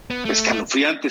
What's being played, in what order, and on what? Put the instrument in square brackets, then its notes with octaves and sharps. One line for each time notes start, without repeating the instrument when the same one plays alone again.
[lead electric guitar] B3
A3
A3